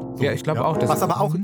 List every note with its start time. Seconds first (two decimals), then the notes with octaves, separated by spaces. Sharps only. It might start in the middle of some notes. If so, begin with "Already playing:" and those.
Already playing: C2 A#2 F3 C4 D#4
0.73 A#2 G#3 D#4 F#4 A#4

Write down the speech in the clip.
So, Ja, ich glaube auch, das Was aber auch mhm.